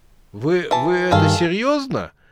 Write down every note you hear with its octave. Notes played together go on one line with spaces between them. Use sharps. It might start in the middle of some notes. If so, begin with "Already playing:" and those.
E3 A5
G2 D#3 G#4 A4 F5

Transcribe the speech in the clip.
Вы, вы это серьезно?—